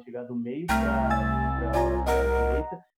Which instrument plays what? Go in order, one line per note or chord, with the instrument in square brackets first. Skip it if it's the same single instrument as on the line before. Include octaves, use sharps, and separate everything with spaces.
[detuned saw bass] C2 [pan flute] A3 [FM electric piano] G5 A#5 F6
[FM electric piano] G#5 E6 A6
[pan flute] F4 [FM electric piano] D5 G#5 A#5
[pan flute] A#4 [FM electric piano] D#5 F#5 A#5